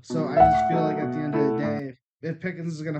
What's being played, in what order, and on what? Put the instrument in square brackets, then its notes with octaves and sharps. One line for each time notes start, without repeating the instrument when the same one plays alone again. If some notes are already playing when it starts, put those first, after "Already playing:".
[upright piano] B2
F#3
[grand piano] E5
[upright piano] A2 [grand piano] F#5
[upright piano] F#3 A3 D#4 A4
B2
A3 E4 A4
A2